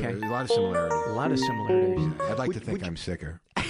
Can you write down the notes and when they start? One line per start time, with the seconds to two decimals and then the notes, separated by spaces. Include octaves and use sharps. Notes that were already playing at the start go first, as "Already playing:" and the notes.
0.23 A5
0.50 A#3
0.74 D5
0.91 A#4
1.25 C3
1.42 A#5
1.69 F#3
1.97 D#2
2.20 C#5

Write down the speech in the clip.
sure. A lot of similarities A lot of similarities. yeah i'd like Would- to think i'm sicker